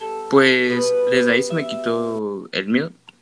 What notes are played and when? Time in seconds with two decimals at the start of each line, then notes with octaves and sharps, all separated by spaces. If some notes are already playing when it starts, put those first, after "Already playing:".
Already playing: G3 B3 A4
0.70 B2 G3 B3 B4
1.50 E5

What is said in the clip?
pues desde ahí se me quitó el miedo.